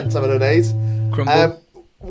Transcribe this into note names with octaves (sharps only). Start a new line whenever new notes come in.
A2